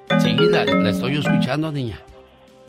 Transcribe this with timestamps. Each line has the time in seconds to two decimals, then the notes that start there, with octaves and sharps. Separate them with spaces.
0.10 E3 G#3 B3 C#5
0.25 B4
0.38 G#4
0.53 B4
0.67 F#3 C#4 C#5
1.25 E3 G#3 B3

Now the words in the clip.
Sí, la, la estoy escuchando, niña.